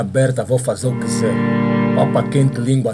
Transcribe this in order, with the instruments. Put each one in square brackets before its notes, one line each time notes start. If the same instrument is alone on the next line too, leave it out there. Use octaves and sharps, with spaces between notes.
[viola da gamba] A#2 D3 G3